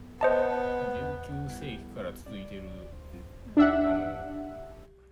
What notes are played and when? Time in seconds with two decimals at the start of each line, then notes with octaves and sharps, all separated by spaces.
0.21 B3 C5 D#5 A5
3.57 D4 E5 F#5